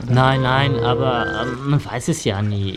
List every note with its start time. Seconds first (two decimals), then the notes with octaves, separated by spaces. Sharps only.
0.14 D2
0.31 C5
0.54 A#2
0.74 E4
0.98 B4
1.16 G6
1.39 B4